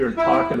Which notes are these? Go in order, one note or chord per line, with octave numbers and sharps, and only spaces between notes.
E4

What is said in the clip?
were talking